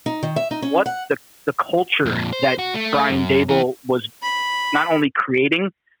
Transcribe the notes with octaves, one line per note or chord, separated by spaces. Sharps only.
D#4
D#3
E5
D#4
C#4
F#5
F2 A#2
C5
F#4
A3
F#2
E3 B3
B5